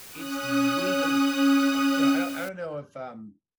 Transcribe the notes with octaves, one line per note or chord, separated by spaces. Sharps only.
C#4 D#6 F#6